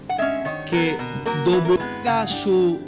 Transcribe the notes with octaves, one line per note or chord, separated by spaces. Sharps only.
F#5
G#3 C#4 E5
D#3 C#5
F#3 B3 A#4
B2 A#4
F#3 A#3 A#4
E3 B4
A#4
G#3 B3 B4
C#3 F#5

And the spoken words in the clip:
que doblega su